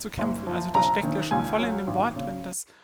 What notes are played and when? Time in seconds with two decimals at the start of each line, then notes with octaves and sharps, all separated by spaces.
0.18 F#1
0.47 F3
0.75 F1 A#5
1.03 D#3
1.31 C#2 G#5
1.59 F#3
1.87 G#1
2.16 C#3